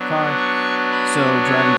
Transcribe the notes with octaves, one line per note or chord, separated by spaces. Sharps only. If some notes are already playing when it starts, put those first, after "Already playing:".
Already playing: F#3 B3 D4
C#6
B5
C#5